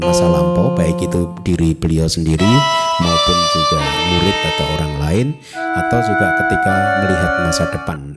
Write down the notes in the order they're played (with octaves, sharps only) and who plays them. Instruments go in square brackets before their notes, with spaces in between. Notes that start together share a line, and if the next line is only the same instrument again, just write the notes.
[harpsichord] F3
[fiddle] E5 B5
D5 D6
D#4 A4
[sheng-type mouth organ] E4 [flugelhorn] F#5
[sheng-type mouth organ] C#4 D5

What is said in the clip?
masa lampau, baik itu diri beliau sendiri maupun juga murid atau orang lain, atau juga ketika melihat masa depan.